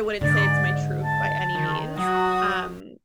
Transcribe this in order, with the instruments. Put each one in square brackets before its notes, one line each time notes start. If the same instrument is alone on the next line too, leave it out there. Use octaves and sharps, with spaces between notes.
[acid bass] G#2 [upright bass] D3 [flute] D5
[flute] A5
[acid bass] D#3
[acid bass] F#3 [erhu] F#4 [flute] D#6